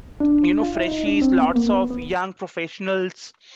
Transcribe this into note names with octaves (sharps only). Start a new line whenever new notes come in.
D4
F4
E4
D#4
D4
C4
B3
A#3
B3
B3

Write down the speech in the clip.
you know freshies lots of young professionals